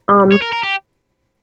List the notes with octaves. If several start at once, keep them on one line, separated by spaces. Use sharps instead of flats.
C#5
A#4
A#4
G4